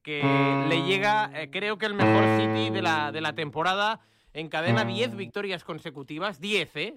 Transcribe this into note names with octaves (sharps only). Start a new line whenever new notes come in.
C#3
A2
A#2